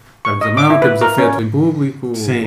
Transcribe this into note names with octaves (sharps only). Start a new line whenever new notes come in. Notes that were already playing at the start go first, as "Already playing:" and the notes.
C#6
D#5
D6
E4
B4
A#4
C#4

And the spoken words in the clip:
darmos a mão, temos afeto em público Sim.